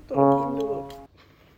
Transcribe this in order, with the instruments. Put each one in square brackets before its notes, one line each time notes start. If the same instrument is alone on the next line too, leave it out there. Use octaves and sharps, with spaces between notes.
[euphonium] C#3